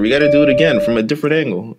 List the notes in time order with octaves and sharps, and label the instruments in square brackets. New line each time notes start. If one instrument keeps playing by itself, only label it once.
[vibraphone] D5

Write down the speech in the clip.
We got to do it again from a different angle.